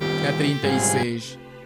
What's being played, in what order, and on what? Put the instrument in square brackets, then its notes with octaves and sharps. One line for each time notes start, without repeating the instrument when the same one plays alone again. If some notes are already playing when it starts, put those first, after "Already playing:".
Already playing: [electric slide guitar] D#3 G3 C4 F4 [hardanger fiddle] G4
[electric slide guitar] G#2 G3 C4 F4 [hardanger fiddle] G#4